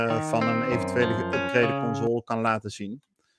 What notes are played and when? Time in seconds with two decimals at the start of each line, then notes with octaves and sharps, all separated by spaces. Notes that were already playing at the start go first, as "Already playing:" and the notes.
Already playing: A#4
0.10 D#3
0.41 C4
0.72 F#2
1.02 F3
1.33 C#4
1.63 C#3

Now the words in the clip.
van een eventuele geüpgrade console kan laten zien.